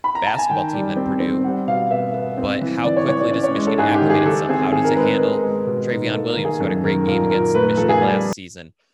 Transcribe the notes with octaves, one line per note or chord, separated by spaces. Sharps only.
B5
A#5
A5
G#5
D#3 G5
G3
C4
C4
G3 F#5
B2 F5
B3 E5
B3
C4
E3
E3 D5
C#5
E3 C#5
D5
C#4 D5
C#5
G#3
A4
G#2 G#4
G4
D#3
G#4
D#3 A4
C4 G#4
D#3 G#4
A#4
G#3 B4
B3 A#4
G#3
B2
D#4
A#3 A4
A#4
D#3
G#4
F#2 A4
D#3 A#4
A#2 A#4
A#2 A#4
A3 B4
A#4
F3 A4
G#4
G3